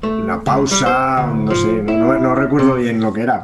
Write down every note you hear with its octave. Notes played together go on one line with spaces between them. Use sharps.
A3
C#2
G3
C5
D2
F3
E4
C3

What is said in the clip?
Una pausa, no sé, no, no, no recuerdo bien lo que era.